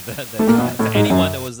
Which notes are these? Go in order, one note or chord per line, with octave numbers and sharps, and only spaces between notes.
A3
A#2 A#3
B2 B3
A2 A3
G#2 G#3
F#2 F#3